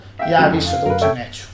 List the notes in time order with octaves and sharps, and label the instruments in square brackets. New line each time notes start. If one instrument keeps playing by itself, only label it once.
[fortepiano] E5 F5 G5
[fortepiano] C#3 F3 A3 [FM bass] F#3
[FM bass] F2
[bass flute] F5
[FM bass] F#2 [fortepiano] A#4 B4
[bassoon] A3 [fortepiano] C#5 G5 C#6